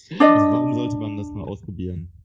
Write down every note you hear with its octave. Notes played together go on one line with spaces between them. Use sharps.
D4 D5 D#5